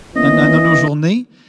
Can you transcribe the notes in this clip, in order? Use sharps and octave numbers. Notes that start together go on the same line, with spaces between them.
E3 A#3 B3 C#4 D#5